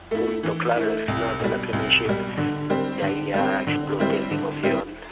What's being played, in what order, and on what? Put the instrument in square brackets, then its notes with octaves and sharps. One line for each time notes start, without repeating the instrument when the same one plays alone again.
[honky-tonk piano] A3 E4
E3
A3 E4
C2
B2 G3
C2
B2 G3
D3
G3 C4
D3
G3 C4
D3
G3 C4 E4
D3
G3 C4 E4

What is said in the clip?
punto clave del final de la Premiership. De ahí ya exploté de emoción,